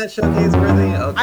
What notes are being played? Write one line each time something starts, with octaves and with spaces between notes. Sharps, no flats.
E2
F2
F#2
G2
F2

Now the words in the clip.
that's showcase worthy? Okay.